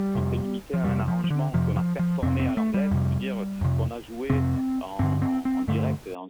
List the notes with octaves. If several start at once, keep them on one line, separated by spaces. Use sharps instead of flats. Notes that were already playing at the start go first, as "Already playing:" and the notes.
Already playing: G3
F2 C3
F3
F2 C3 G3
F3
F3
D3
F2 C3 F3
F3
F3
F2 C3 C4
C4
A3
G3
F2 C3
F2 C3
F2 C3 C4
G2 D3 C4
C4
C4
G2 D3 A3